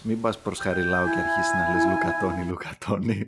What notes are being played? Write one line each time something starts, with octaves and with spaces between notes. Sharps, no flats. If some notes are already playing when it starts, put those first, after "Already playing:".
G5
E4 G#5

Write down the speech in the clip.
μην πας προς Χαριλάου και αρχίσεις να λες Λουκατόνι, Λουκατόνι.